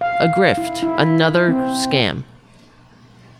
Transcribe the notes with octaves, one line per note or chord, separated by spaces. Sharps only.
F5
E4
E4
C4